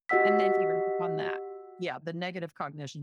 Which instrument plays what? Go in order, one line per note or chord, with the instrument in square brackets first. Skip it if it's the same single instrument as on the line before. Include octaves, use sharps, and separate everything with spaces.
[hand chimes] F#4 G4 D#5 F#5 E6 B6